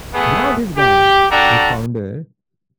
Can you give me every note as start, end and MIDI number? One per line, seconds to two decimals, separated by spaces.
0.13 0.54 57
0.13 0.54 59
0.13 0.54 68
0.77 1.25 67
1.31 1.71 55
1.31 1.71 62
1.31 1.71 66
1.31 1.71 69
1.31 1.71 79
1.31 1.71 82